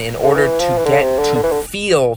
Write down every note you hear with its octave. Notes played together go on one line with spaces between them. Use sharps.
D3
E3
F3
E3
D3
C3
D3
D3
E3
D3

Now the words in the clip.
in order to get to feel,